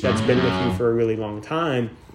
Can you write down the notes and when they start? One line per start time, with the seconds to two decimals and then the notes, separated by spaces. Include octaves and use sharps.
0.03 G2
0.14 A2
0.25 B2
0.35 F#2